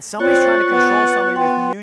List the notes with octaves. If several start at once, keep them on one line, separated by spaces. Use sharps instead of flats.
C4 F4 C#5 D5 C#6 F#6 A6
B3
B3 G5 C6